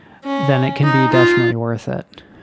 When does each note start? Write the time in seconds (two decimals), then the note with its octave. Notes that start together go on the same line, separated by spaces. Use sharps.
0.25 C#4
0.83 D#4
1.12 F4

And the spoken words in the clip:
then it can be definitely worth it.